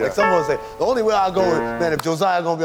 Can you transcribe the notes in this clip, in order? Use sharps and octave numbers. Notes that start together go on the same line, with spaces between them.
A4 C#5
A#2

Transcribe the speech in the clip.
Like Yeah. some of us say, the only way I'll go is, man, if Josiah gonna be